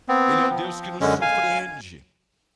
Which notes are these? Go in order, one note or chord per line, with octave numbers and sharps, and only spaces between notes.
B3 C4
F3
F#2 D3 G#3 C#4
F5 G#5